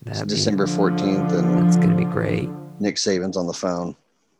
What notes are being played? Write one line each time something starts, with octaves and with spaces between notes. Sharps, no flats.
D3 F3